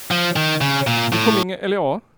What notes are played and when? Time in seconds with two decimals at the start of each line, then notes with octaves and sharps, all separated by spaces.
0.11 F3
0.36 D#3
0.61 C#3
0.87 A#2
1.13 A2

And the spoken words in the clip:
Det kom inga, eller ja,